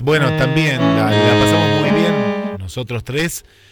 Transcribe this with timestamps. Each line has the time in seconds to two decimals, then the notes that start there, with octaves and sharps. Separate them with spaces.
0.15 D#3
0.77 E3 C#4
1.09 G#2 D#4 G#4
1.85 G3 G#3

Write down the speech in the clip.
Bueno, también la, la pasamos muy bien nosotros tres